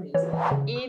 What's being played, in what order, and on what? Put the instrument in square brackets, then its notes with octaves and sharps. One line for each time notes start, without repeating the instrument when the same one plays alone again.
[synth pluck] E3 C#5
E3
C#3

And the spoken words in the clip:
mesmo. E